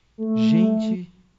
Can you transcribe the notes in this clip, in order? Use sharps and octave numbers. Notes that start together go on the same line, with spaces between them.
A3